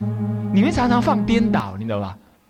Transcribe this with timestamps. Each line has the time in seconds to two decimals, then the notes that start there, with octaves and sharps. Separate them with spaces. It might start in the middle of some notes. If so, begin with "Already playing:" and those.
Already playing: A2 G#3
0.91 A#2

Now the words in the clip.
你们常常放颠倒，你知道吧？